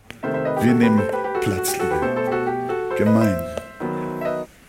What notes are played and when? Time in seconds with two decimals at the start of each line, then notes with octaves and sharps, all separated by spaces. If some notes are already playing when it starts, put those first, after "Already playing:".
0.23 C3 D#3 A3 C5 E5
0.34 C5 E5
0.45 B4 D#5
0.56 G4
0.68 F#4 A4
0.83 G4 B4
0.98 A4 C5
1.13 G4 B4
1.24 G4 B4
1.35 F#4 A4
1.46 F#4 A4
1.57 F#4
1.68 G4
1.79 F#4 A4
1.90 G4 B4
2.02 B2 A3 A4 C5
2.16 A4 C5
2.27 G4
2.32 F#4 A4
2.47 G4
2.69 F#4 A4
2.91 A4 C5
3.06 B4 D#5
3.21 C5 E5
3.80 D#3 F#3 B3
4.21 E5
4.25 B4 D#5